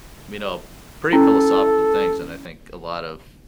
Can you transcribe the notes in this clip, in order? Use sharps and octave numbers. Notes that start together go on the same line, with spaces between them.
C#4 E4 A4